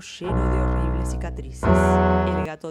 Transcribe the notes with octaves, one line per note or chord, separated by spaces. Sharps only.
B1
E2 F#3